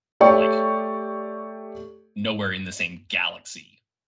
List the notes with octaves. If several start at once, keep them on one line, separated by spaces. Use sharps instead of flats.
A3 G4 C#5 D5 G5 C#6